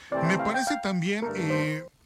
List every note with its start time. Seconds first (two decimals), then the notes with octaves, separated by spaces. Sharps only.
0.12 C3 E3 A3 C4 D5
0.26 E5
0.39 F5
0.54 G5
0.67 F5
1.22 G2 D3 A3 A#4
1.50 C5